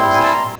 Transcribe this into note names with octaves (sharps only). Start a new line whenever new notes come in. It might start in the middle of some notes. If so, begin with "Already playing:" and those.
Already playing: G3 C4 E4 C6
G#5
A5
A#5